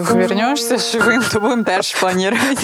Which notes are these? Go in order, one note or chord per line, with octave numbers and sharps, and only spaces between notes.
A#3
F6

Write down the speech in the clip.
вернешься живым, то будем дальше планировать.